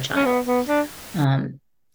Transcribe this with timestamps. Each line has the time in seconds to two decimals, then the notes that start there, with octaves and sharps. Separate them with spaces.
0.15 C#4
0.25 B3
0.46 B3
0.67 D4